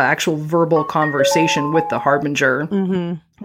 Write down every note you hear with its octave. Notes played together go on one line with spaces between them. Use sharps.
C#6
A#6
C#5
A5
C6
G#5
F5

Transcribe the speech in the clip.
actual verbal conversation with the harbinger, mm-hmm.